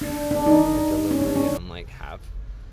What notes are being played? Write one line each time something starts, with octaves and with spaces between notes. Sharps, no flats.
D4
D4
D#4
C#4
D4
C#4